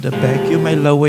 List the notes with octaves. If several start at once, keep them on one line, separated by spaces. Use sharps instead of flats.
D#2 B2 F3 G#3 G4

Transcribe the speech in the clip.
the back. You may lower